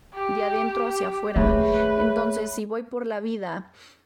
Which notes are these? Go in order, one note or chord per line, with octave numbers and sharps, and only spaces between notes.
G4
A3 G#4 B4 C#5 E5